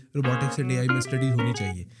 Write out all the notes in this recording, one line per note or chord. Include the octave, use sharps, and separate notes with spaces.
A#3 C#4 G#4 C5 C#5
F#3
D4 F4 F6
G4 E5
B3 C#4 A#4
G#4 F#5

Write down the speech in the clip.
روبوٹکس اینڈ اے آئی میں اسٹڈی ہونی چاہیے۔